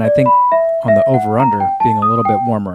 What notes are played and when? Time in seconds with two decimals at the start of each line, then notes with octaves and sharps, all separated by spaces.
0.04 D5
0.26 B5
0.52 E5
0.88 E5
1.14 F#5
1.40 A#5
1.60 G5
1.80 A5
2.02 D#6
2.25 G5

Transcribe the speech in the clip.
I think on the over under, being a little bit warmer